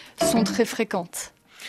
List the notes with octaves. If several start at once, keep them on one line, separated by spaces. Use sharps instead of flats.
D2 E4
G3